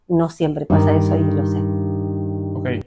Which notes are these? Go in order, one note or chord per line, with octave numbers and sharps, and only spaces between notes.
G2 D#3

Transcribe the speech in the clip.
No siempre pasa eso y lo sé. Ok,